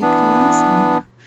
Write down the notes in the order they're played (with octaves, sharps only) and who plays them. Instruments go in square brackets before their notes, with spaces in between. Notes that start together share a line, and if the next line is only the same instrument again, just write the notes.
[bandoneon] E3 B3 D4